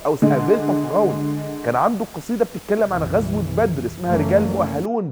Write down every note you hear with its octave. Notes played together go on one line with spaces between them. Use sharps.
D3 G#3
F#1 B1 E3
F#1 E3 A3 A#3 C#4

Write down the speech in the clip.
أو افيلتا فغاون كان عنده قصيدة بتتكلم عن غزوة بدر اسمها رجال مؤهلون